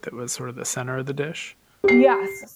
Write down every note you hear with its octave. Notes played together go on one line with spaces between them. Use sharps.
G4 C7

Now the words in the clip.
That was sort of the center of the dish. Yes.